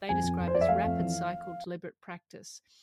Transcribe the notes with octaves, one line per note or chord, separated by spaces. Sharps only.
F2 G#5
F2
F2
C5
F2 D5
E5
A3 F5
F2
E3